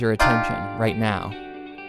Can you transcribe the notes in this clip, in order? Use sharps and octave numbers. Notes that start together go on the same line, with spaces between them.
D4 D#4 F4 G4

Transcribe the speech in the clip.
your attention right now.